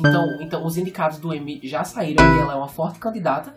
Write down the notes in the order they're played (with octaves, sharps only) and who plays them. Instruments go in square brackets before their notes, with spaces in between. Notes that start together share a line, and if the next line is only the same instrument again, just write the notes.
[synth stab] D3 D4 G6
[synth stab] A#1 C3 D#3 [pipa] E4 B4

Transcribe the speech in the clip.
Então, então os indicados do Emmy já saíram e ela é uma forte candidata.